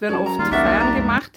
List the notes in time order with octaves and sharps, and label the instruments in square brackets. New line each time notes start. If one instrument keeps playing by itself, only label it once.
[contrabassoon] F#2 [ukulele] C#5 D5 A5
[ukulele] A#5
[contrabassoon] D#2 [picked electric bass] G3 [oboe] F4
[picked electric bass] B1 A#3 [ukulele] C#4 E5 F#5 [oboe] D4
[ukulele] A#5
[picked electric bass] F2 G#3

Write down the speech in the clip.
werden oft Feiern gemacht.